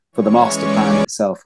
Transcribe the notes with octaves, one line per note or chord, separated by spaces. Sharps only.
E3 G#3 C#4 C#5 C#6
D5 D6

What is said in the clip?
for the master plan itself?